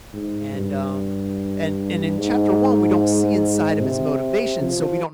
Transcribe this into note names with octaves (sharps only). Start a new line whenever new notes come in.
G#2
G2
G#2
C3
F3